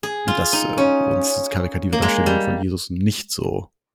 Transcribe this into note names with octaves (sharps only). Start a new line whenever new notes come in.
G#4
F4
D#4
C#4
A#3
G#3
G3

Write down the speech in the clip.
dass äh, uns karikative Darstellungen von Jesus nicht so.